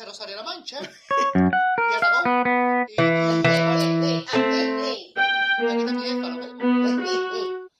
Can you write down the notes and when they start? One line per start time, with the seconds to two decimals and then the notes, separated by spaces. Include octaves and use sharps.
1.11 C#5
1.35 F#2
1.53 F#5
1.78 A#4
2.02 F5
2.25 B3
2.45 B3
2.98 E3
3.44 E3
4.33 A3 C4
5.18 G5
5.59 A#3
5.89 B3
6.60 B3
7.04 F#4